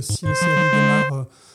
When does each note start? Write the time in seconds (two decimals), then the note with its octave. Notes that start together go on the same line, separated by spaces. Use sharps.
0.10 G#2
0.26 G#2 C5
0.41 F3
0.56 F#3
0.73 G#3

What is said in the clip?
si les séries démarrent